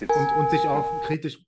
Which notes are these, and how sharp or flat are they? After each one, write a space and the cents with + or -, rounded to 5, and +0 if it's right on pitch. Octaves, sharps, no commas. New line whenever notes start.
A#4 +0 G#5 +0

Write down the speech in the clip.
jetzt und, und sich auch kritisch